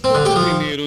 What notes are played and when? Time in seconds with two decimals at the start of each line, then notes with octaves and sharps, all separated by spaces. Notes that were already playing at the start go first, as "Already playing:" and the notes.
0.04 C4
0.15 D3
0.25 G4
0.36 F3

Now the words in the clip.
poco dinero